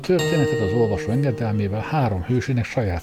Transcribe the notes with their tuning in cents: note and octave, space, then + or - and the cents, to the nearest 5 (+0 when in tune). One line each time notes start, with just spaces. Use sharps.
D#3 -20 A#5 +0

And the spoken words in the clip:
történetet az olvasó engedelmével három hősének saját